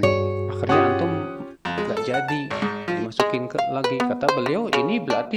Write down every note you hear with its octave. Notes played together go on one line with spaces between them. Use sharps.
G2 F#4 G#4 C#5
C#4 F4 G4 F#5 D#6
F2
G#3
A4
F#5
A5
G#1
G#2
F3
G#3
F5
B4
B3
C5
D3
C#3
D4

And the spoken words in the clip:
nih. Akhirnya antum nggak jadi dimasukin ke, lagi. Kata beliau ini berarti